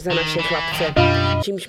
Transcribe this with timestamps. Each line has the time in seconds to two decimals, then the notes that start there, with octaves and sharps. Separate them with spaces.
0.10 D#3
0.39 E3
0.72 D#3 F3
0.96 F#2 B2 G3 D4 F4 D#5 B5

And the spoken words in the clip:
za naše chlapce, čímž